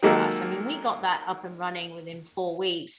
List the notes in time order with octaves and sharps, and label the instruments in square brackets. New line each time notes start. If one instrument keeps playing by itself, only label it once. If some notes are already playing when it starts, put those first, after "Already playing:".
[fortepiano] D#3 F#3 G#3 A#3 G4 A4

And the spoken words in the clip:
for us. I mean, we got that up and running within four weeks,